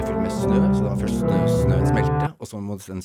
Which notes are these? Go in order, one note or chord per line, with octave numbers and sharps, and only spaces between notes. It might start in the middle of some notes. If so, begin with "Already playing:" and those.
Already playing: C2 C3 A3
D2 C3 G3
C2 A#2
E3
D2 C3
D3